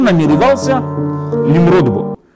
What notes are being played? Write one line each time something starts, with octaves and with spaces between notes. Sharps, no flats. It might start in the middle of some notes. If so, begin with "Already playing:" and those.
Already playing: F#3
F#2
D3
D3
A#3
G3